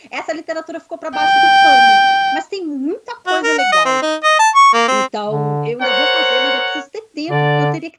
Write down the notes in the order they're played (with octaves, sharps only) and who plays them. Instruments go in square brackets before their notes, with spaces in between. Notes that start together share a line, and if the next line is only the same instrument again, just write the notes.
[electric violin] G5
[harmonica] F#4
A#4
F#5
D#5
C4
D#4
D#5
A5
C#6
A#3
C4
[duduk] D3
[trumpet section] A#4 C#5 F#5 [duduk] C5
[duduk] D3 [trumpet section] D5